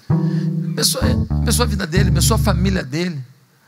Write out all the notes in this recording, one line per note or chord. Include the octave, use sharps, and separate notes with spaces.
D#3 E3 F#3
D1 F2 D#3 A3
D2
C#2 A#2 D3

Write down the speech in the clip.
Abençoa, abençoa a vida dele, abençoa a família dele.